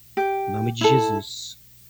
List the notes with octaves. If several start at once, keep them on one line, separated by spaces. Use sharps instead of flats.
G4
E4 A4